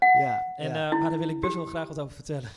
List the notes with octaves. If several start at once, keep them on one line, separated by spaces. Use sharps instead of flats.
F#5
E4
G4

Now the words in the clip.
ja, En, ja. eh, maar daar wil ik best wel graag wat over vertellen.